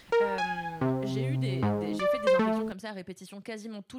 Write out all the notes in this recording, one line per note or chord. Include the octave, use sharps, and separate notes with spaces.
A#4
G#5
C3
G#2
D5
C5
A3